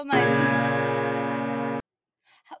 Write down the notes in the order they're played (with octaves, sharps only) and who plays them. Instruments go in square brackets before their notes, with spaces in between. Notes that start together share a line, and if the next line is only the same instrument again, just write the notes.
[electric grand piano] A#2 C#3 G#6